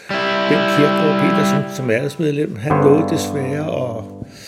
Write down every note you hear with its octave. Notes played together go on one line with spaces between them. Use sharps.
G3 E4
G2 D3 B3 C5 C#5